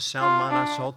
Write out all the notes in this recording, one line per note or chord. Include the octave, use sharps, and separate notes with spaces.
F4
D4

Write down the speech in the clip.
sound mind. I sought